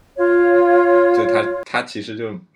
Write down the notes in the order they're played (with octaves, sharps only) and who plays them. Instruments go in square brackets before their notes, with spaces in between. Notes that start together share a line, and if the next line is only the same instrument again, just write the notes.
[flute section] F4 C#5